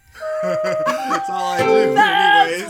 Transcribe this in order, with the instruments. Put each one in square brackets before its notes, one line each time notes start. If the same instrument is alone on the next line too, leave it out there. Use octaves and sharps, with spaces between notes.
[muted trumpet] D#5
G5
[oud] C4 G4 A4